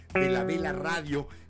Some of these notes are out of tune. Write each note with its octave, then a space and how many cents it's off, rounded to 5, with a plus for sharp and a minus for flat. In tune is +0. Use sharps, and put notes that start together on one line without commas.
F#3 +15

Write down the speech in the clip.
de la Vela Radio,